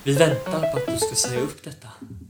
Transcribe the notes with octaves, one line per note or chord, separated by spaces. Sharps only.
C5
C5
F#3
E5
B4
E4
A4
B3
A3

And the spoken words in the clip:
Vi väntar på att du ska säga upp detta.